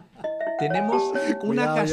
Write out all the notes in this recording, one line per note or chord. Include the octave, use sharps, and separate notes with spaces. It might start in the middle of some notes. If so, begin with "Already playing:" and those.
E4 D#5
E5
E4
F#5
C#5 G#5
G4 A5
C#5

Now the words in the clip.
tenemos una Jordi.